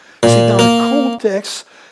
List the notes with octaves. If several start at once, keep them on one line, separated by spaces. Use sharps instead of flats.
A#2
A#3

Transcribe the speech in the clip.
c'est dans le contexte